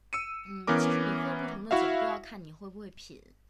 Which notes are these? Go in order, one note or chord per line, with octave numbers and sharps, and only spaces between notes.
E6 C#7 D#7
E3 B3 C#4 A#4 D6
E4 F#4 E5 F5